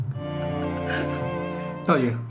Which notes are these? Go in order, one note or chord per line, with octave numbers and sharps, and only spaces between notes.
F2 D3 F3 D5
C5